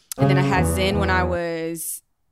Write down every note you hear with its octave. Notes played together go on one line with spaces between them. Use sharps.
C#3
E2
E2